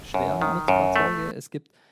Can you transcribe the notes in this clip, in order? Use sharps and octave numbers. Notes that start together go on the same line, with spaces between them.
F#2
D#3
F#2
A3